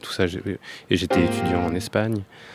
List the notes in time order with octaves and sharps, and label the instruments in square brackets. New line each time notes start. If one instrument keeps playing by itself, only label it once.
[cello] G#2 A#3 [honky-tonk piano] C4 F4 G4